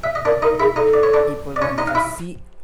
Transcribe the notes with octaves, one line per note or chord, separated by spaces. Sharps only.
E5
D#5
D4 A#4 D5
D#4 A#4 D#5
E4 G#4 E5
D#4 A4 D#5
D5
C#5
D4 D5
D5
C#4 C#5
D#4 D#5
F5
E4 E5